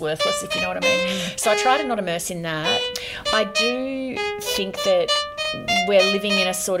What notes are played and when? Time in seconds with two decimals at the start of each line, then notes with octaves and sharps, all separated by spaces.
0.20 D5
0.51 D#5
0.82 C5
1.42 G#4
2.64 B4
3.25 D5
3.56 D#5
4.16 G#4
4.46 B4
4.77 D5
5.08 D5
5.38 D#5
5.68 F5
5.99 D#5
6.30 D#5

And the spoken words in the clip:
worthless, if you know what I mean. Mm. So I try to not immerse in that. I do think that we're living in a sort